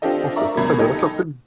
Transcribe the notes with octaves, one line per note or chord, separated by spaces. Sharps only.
C4 D4 F4 G4 A4 D#5
A#4 D5 E5 A#5 C#6
C#2 B2 F#3 A#4 B5 G#6
D#4 G4 A4 D#5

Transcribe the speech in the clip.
c'est ça, ça devrait sortir.